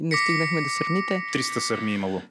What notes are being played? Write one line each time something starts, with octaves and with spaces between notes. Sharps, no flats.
D6 A#6 B6 C#7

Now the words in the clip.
не стигнахме до сърмите. 300 сърми имало.